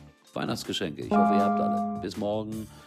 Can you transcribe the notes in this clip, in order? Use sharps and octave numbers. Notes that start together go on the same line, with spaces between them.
G#3 F5 D6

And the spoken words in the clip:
Weihnachtsgeschenke. Ich hoffe, ihr habt alle. Bis morgen.